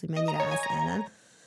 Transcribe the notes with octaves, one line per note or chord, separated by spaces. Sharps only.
D#5
A#5
C#5
G#5
A#5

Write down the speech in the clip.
hogy mennyire állsz ellen.